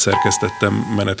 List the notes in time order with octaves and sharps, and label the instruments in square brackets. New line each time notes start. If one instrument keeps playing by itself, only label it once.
[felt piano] G5 G#5 A#5 B5